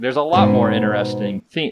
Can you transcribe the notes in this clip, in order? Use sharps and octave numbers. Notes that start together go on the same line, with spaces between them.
G#2 B2 F#4 C5 G#5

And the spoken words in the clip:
There's a lot more interesting theme.